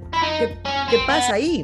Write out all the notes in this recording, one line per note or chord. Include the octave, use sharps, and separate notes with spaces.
E4
D#4
C#4
C4
B3